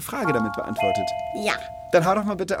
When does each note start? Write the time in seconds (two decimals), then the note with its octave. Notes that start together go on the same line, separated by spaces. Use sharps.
0.24 F5 G#5 A5 C#6 F6
0.77 E5 F5 A5 C7 D#7 F#7